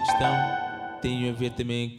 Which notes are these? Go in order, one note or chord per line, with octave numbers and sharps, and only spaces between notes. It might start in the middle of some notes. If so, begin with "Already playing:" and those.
Already playing: A5
G5
F#5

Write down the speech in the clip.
questão, tem a ver também